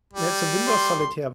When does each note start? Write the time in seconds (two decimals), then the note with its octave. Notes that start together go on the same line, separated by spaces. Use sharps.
0.13 G3
0.66 C6